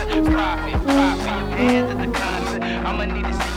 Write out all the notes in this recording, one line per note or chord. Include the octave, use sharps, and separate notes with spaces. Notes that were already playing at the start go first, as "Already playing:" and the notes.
D#4
C#4
B3